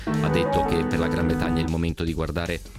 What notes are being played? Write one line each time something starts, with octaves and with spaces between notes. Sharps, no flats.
D#3 A3
G#3 B3
C#4 D#4
B3 A4
G#3
A4
D#3
D#3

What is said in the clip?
ha detto che per la Gran Bretagna è il momento di guardare